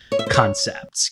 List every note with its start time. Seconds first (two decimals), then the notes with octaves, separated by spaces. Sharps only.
0.12 C#5
0.19 E5
0.26 C5
0.34 C#5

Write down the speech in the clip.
concepts.